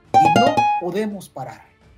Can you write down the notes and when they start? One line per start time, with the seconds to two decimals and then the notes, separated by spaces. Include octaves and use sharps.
0.14 G5
0.25 G#5
0.36 F5
0.46 D#5
0.57 G#5